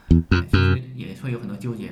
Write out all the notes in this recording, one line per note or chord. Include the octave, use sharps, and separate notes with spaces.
E2
F2
F#2